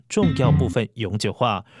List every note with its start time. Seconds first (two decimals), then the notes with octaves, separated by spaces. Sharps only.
0.22 G1 C4
0.44 F2 D3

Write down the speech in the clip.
重要部分永久化，